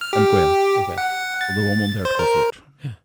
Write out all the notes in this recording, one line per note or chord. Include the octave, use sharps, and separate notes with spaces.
F6
G4
F#5
A6
C5
A#4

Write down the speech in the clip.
MK1. MK1. Og det var montert Cosworth.